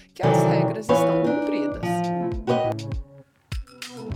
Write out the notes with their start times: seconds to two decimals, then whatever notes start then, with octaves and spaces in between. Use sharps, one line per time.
0.23 C3 D#3 E3 F#3 A4 D5
0.89 E3 B3 F4 B4 C#5
1.24 D4 D#4
1.83 F3
2.47 F#4 G4 B4 C#5 D#5